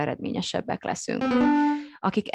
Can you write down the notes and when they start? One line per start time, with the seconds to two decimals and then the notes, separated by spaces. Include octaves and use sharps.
1.21 C4
1.31 B3
1.41 D4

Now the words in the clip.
eredményesebbek leszünk. Akik